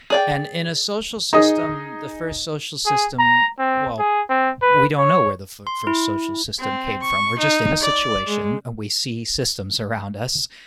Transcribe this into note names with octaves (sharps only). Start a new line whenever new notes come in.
G#4 D5 G5
D#4 G#4 D#5 D#6
G#4
A#5
C4
G#4
C4
B4
C#5
C6
E4
C4
C#6
D#4
D5
G#3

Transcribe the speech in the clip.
And in a social system, the first social system, well, we don't know where the f- first social system came from. We're just in a situation and we see systems around us.